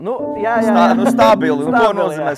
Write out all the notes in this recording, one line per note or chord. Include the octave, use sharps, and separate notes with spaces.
D4
A#3
C3
C3
B3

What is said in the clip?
Nu, jā, jā, Stā- jā. nu, stabili. Nu, ko Stabili, nozīmē jā.